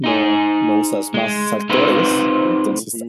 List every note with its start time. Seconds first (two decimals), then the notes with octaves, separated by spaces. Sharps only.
0.04 D#4 G#4
1.14 G#3
1.70 C4 D#4 F4 G4 B4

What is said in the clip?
no, no usas más actores, entonces